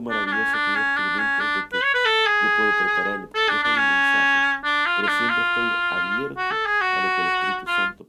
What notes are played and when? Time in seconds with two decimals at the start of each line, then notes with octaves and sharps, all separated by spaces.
0.10 D4
0.26 D4
0.32 C#4
0.53 D4
0.75 C#4
0.97 D4
1.18 C#4
1.40 D4
1.73 B4
1.83 C#5
1.94 B4
2.05 A4
2.27 G#4
3.34 A4
3.49 D4
3.63 D4
3.78 C#4
4.64 D4
4.86 F4
5.02 F4
5.08 D4
5.29 F4
6.37 F#4
6.51 A4
6.66 G#4
6.81 F#4
7.67 F4